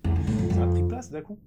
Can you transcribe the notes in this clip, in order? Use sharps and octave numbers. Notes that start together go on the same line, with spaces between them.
E2
D3
A2
F2
F2